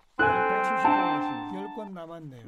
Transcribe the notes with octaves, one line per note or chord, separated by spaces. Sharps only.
C4 E4 A4 G#5 F#6
D4 F#5 A5 A#5